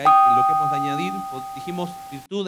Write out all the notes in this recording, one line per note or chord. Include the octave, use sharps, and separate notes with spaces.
G5 D#6